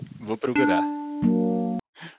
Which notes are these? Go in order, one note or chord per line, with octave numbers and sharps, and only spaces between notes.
D4
F#3 A#3